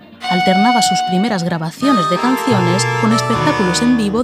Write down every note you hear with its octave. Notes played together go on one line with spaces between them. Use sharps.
F#5
G3 A3 D#5
A#3 F4 G4 A4
B2 G#4 G#5
A4 D5 E5
D#2 F#3 B3 C5 D5